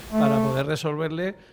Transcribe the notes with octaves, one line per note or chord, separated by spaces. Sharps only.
A3